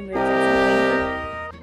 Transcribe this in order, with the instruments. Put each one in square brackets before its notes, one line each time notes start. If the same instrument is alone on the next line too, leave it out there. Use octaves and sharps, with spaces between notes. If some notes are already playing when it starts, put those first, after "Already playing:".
[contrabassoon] C2 [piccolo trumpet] G4 [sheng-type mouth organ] A#4 D#5